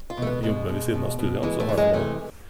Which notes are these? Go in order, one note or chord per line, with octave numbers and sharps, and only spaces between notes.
F4
B2 A3
B3
B2 G#3
B2
B2
B2
E3 G#3
A3
E3
G#3
C3 A3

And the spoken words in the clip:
eh, jobber ved siden av studiene, så har de